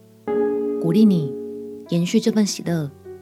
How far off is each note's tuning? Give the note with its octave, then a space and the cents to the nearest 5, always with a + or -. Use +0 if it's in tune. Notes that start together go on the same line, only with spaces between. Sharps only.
A#3 +0 D4 -30 G#4 +0